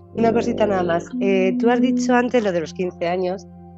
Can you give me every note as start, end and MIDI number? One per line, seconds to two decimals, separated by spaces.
0.14 1.01 31
1.13 2.20 59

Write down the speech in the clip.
una cosita nada más. Eh, tú has dicho antes lo de los 15 años